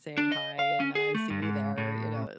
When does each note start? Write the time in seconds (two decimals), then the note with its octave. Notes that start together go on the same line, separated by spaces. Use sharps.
0.18 D4
0.32 D#5
0.59 F5
0.80 C#4
0.95 G#4
1.15 A3
1.30 G2
1.42 G#2
1.78 A2